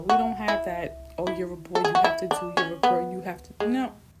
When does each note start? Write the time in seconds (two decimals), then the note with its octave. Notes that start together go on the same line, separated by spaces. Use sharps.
0.09 F#4
0.48 E4
1.27 E4
1.75 A4
1.84 G#4
1.95 F#4
2.04 E4
2.31 D4
2.57 C#4
2.83 B3
3.60 G#3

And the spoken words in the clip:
We don't have that. Oh, you're a boy, you have to do. You're a girl, you have to. No,